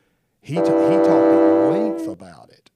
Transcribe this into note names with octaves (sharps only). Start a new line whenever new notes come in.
G2 E4